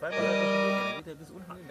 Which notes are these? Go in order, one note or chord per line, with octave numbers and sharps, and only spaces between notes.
G3 A#4 D#5 G#5 A#5 D6